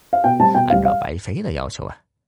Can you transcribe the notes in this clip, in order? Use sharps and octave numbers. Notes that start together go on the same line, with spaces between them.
F5
B2 G5
G3 C4 A5
B2 G5
G3 C4 F5
F5